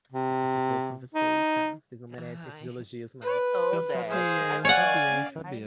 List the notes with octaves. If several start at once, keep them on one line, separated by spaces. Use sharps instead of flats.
C3
D#4
B4
G#4 C5 F5
C#5 D5 F5 F#5 G#5